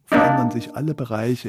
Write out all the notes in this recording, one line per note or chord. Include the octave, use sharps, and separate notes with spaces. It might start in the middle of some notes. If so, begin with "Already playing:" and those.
A#3 D4 D#4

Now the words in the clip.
verändern sich alle Bereiche